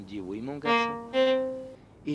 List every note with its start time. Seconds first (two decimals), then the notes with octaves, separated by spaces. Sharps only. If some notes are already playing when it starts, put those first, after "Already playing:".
0.66 A#3
1.14 C4